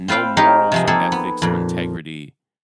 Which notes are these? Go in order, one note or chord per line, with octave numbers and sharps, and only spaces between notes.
C4 F4 B4 F5 G5
D#4 G4 A#4 C#5 F5
C3 F3 G#3
A#3 C4 G#4 A4
B3
F2 A#2